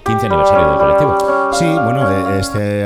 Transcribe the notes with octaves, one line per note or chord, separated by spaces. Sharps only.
G4
G3
C#4
G3
G3
C#4
F5
F5
C#4
F5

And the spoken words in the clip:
15 aniversario del colectivo. Sí, bueno, eh, este